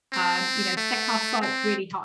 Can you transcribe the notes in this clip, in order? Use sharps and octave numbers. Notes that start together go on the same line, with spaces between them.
C4
A3
C4